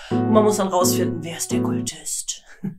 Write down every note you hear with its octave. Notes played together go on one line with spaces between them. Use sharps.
A2 F#3 B3 F#4
A2 F#3 B3
A2 F#3 B3